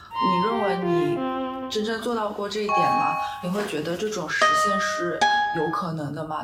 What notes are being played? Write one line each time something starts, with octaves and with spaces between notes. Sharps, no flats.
A#5 C6
G4
F4
C4
D#5 G5 G#5 C#6
D#5
G#5